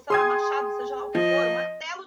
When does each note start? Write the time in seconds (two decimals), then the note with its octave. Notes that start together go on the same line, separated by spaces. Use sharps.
0.10 G#4 G5 C6 D#6 G#6
1.15 F3 D#5